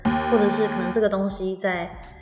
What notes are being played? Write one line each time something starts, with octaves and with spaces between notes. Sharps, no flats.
D#2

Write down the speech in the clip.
或者是可能这个东西在